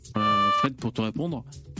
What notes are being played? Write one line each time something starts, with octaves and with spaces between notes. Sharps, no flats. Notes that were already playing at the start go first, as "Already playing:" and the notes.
D5